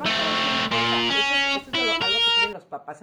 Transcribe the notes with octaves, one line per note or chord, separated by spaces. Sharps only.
A3 C4
A#2
C#4
E4
A#4